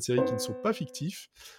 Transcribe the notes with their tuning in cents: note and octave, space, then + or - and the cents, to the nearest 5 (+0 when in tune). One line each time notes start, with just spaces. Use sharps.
B3 +35 C5 +25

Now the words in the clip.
séries qui ne sont pas fictifs.